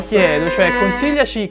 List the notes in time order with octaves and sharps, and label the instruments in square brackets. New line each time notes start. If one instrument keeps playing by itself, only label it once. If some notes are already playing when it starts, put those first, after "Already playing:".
[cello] B3 [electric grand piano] C5
[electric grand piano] C5
[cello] B3
[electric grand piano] B4